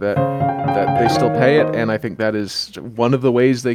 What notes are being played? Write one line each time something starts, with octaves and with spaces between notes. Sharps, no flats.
C#3 C5
C#3 F5
G5
F5
C#3 G5
F5
C#3 G5
F5
G5
D#3 C#5 F5
A#3
D#3 C5 D#5